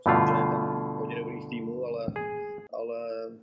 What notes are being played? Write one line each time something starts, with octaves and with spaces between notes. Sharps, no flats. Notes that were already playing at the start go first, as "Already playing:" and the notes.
G2 B2 D3 A3 E4 F4
G#4